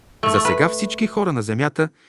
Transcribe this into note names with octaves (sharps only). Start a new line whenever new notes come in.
A3
A3
B4